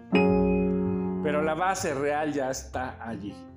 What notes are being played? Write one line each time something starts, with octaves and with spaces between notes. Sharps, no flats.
F#2 F#3 G#4 D#7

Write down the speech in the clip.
Pero la base real ya está allí.